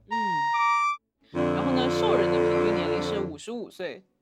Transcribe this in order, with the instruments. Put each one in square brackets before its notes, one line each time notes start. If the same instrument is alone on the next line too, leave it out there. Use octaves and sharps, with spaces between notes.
[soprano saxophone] A#5
[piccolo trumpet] D6
[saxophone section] F2 D3